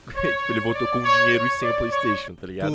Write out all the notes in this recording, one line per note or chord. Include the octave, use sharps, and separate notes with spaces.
C#5
D5
C#5
C#5
D5
C#5